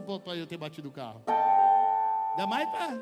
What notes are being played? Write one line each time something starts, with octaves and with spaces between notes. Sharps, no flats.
D#5 F#5 G5 A5